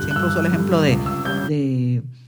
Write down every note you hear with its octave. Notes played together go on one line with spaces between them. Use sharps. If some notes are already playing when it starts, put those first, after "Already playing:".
Already playing: G2 D3 G3 F#6 G6
F#6
G2 E6
D3 G3
C#2
E6
C#3 G3 C#4 G6